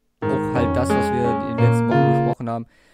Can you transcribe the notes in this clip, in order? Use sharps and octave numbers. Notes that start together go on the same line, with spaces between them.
G#2 D#3
F2 C#4
G#3
C#4
A#2 A#3
C#3 F4